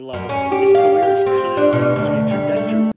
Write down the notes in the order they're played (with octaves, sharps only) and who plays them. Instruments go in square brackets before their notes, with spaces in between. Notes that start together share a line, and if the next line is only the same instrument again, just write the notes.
[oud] F#2
C#4
G4
F5
G4
C4
D4
B2
D2
G3
A3